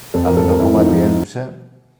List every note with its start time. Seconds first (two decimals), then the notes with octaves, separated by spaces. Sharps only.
0.14 F2 A4
0.25 A#4
0.30 F3
0.37 A4
0.44 F2 A#4
0.58 F2 E4
0.74 F3
0.81 D#4
0.89 F3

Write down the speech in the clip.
Αυτό το κομμάτι έλειψε.